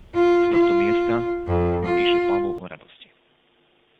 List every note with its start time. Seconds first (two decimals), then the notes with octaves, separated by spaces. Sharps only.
0.14 F4
0.52 F4
1.47 F2
1.85 F4